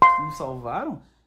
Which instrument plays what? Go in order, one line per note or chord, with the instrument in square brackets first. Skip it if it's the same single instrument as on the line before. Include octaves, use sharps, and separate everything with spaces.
[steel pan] C6